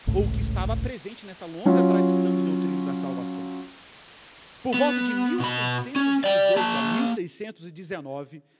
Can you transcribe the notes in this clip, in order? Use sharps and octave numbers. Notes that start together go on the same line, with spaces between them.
G#1 C#2 A2
F#3 C#4 F4
B3
B2 B5
C#4
D5 G5
A#3 A5